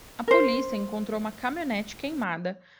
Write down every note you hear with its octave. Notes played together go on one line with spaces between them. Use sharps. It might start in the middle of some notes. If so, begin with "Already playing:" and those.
A#4 C5